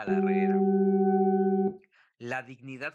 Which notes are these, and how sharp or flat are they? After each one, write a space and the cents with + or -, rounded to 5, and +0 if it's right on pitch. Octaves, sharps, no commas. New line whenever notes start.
G3 +0 F#4 +30